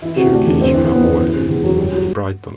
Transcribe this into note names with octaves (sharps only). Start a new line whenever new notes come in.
E3 E4
C3 F#4
D2 D4
E1
G1 C4
E3
F#2 B3
G1
E3
C3
E2
E1 F#3
D3 G3
F#3